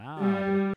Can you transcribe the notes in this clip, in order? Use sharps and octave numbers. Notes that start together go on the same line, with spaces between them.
G3